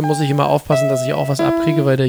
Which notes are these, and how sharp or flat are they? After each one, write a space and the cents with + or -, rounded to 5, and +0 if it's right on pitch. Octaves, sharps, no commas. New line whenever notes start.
G5 +30
E5 -25
E4 +15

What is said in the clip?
muss ich immer aufpassen, dass ich auch was abkriege, weil der